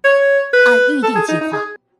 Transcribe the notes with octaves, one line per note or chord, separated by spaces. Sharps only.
C#5
B4
A4
G#4
D#4
D#4
G#4